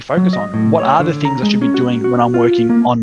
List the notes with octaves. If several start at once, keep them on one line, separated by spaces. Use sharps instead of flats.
F#3
D#5
A2
C#5
D3
A#5
G#3
C#4
F#4
F#4
F4
A#3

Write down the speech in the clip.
focus on? What are the things i should be doing when i'm working on